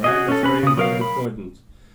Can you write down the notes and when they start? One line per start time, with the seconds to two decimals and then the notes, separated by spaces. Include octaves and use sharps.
0.04 F#4 G#4 D#5
0.28 C#4 A4
0.43 C#4 B4 B5
0.63 C#3 D#6
0.77 F#3 A#4 F5
1.01 B5